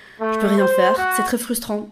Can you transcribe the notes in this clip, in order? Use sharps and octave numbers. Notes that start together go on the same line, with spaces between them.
A3
C5
F#4